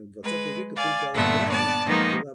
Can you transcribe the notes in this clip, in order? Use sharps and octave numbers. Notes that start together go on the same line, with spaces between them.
G#3 B4
D5 F5 G#5
G2 A#2 D3 A3 B3 E5
B3 D5 A5
D#3 F3 G#3 A#3 B3 D#4